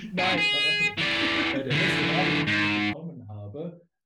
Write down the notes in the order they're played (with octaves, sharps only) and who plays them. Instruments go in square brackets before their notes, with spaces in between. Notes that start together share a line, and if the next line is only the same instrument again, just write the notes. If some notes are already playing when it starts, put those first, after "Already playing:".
[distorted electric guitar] F3 G#4
G#4
E3 D5
D3 E3
G#2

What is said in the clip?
Nein, äh, der beste Rat, den ich je bekommen habe,